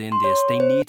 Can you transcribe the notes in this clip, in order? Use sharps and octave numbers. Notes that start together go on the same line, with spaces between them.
C6
C#5
C5